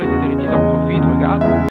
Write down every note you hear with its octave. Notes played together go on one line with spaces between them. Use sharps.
E2 C#3 E3 G#3 F#4
C#5
E2 C#3 E3 G#3 D#5
E2 C#3 E3 G#3
E2 C#3 E3 G#3 E5